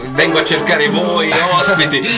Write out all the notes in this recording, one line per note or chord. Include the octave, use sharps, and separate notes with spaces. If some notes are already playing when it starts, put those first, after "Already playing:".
E4 G4 A4 C#5
G#3 E4
G3 G#3
G4 G#4 C#5 D5 F6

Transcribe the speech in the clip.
vengo a cercare voi, ospiti,